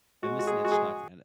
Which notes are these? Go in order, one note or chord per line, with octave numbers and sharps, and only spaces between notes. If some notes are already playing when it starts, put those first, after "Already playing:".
G#3 F#4
F#4
G#4
F#4
G#4